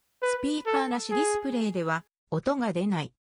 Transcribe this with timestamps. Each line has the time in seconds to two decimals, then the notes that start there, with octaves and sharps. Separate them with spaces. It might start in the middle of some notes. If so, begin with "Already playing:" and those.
0.22 B4
0.66 A4
1.11 G#4